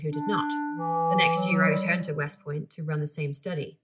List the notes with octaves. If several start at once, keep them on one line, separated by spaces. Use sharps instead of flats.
D4
E3
F#3
F#3
G3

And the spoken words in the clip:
who did not. The next year, I returned to West Point to run the same study.